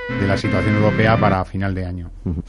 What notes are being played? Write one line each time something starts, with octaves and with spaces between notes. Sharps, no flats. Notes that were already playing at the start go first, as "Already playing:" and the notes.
Already playing: B4
B2 A3 C4
B2 A3 C4 C5
C3 E3 G3
C3 E3 G3 D5